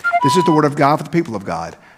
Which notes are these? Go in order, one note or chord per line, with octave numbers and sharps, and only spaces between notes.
F6
F5
B5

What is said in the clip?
This is the word of God for the people of God.